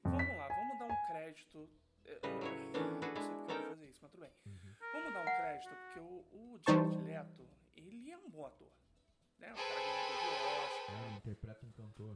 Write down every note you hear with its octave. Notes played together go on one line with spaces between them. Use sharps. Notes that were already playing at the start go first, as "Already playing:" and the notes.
F2
B6
G#5
G#5
A2 C#3 G3 B4 D#5
F#3 E4 C#5
D#3 E3 A3 B3 C#4 D4
D4 F#4 G#4 A4 B4
G#3 D4 E4
B3 C#4 D#4 A4 A#4 G5
A#4
F#5
F#4
E3 G3 D#4 C5 A5 C#6
G#4 A4 B4 C5 G5 G#5